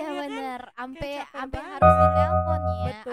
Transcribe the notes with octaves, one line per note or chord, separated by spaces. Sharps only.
F2 D#5 F#5 D#6